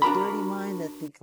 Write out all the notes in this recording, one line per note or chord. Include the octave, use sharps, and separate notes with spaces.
D4 F#4 A#4 A#5 B5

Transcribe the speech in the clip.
a dirty mind that think